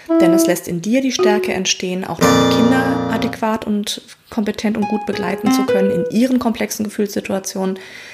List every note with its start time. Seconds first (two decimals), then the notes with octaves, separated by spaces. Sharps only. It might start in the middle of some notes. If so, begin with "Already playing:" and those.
0.10 E4
1.19 F#4
2.21 F2 A#2 D5 D6
4.82 G#5
5.13 G#4
5.46 C4
5.68 B4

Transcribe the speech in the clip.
denn es lässt in dir die Stärke entstehen, auch deine Kinder adäquat und kompetent und gut begleiten zu können in ihren komplexen Gefühlssituationen.